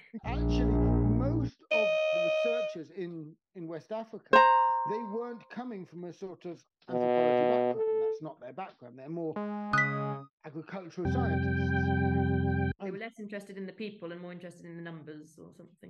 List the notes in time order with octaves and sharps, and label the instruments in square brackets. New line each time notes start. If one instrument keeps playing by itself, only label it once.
[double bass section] A#1
[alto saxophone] D#5
[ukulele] C5 A#5
[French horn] B2
A4
[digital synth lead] G#3
[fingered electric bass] C#3 [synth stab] D#6 [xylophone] F#6 B6
[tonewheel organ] F2 C3 G3 G5